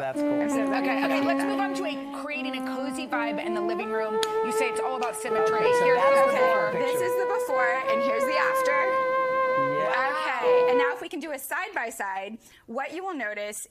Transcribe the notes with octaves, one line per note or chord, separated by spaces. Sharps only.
D4
C#4
C4
D4
F4
A4
A4
B4
C#5
C5
B4
C5
C#5
C5
B4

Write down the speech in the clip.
that's cool. I'm so glad you Okay, okay, let's that. move on to a creating a cozy vibe in the living room. You say it's all about symmetry. Okay, so Here's that's the the Okay, before. picture. this is the before, and here's the after. Yeah. Okay, and now if we can do a side by side, what you will notice